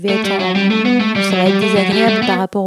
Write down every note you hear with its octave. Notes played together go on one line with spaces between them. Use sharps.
A3
G3
F#3
G3
A3
B3
A3
G3
F#3
G3
A3
F#3
G3
A3
B3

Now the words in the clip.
vais être en, ça va être désagréable par rapport